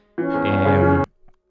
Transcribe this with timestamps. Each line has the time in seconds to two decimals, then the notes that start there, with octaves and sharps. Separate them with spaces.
0.18 E3 C#4
0.34 E2
0.50 B3
0.65 C#3
0.81 E3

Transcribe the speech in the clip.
em,